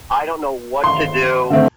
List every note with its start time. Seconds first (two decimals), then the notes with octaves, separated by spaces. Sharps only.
0.84 C6
1.50 D3 A3 C4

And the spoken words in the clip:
I don't know what to do.